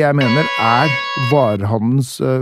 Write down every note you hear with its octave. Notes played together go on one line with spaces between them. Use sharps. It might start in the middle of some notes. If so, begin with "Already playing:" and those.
B4 C#5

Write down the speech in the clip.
jeg mener er varehandelens